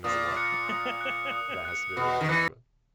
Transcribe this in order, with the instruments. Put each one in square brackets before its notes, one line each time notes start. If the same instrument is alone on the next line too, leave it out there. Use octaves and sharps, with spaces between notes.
[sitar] A#2 [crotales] D#6
[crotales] F#6 C#7
D#6
F#6 C#7
D#6
F#6 C#7
[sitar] B2 [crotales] D#6
[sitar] D#3
[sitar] E3 [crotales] F#6 C#7